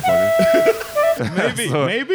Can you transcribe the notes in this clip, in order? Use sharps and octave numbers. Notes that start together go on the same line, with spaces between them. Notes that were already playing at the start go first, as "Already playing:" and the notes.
F#5
E5
D5
E5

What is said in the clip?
motherfucker. Maybe, Så maybe.